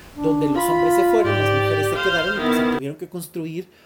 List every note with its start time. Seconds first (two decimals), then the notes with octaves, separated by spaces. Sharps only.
0.14 D4
0.55 F4 B5
1.24 G#2 G4 D5
1.95 C5 F5
2.37 D#3 B3 E4